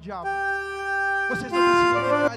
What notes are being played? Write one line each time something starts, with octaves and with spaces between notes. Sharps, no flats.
G4 G5
F4 F5
D5
C5
D4 D5